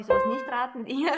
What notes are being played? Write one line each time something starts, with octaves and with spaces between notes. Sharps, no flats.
C5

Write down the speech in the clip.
ich sowas nicht raten, die Ina